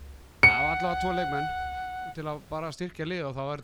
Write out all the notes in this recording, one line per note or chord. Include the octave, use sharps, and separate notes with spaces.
F#5 C#7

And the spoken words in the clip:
á allavega tvo leikmenn til að